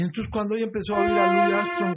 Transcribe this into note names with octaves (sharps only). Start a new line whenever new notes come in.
F4